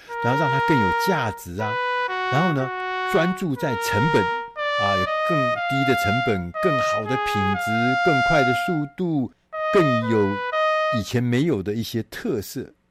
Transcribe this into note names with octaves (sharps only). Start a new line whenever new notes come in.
A#4
B4
F#4
F#4
A#4
D5
D#5
F5
D#5
G#4
F5
D#5
B4
D#5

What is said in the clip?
然后让它更有价值啊，然后呢，专注在成本。啊，有更低的成本、更好的品质、更快的速度、更有以前没有的一些特色。